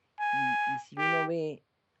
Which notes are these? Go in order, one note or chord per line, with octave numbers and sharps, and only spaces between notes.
G#5
G4